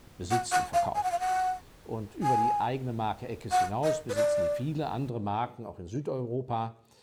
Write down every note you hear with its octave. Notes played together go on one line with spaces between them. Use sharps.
F#5
F#5
F5
G#5
F#5
F5
F#5
G#5
F#5
D#5
B4
D5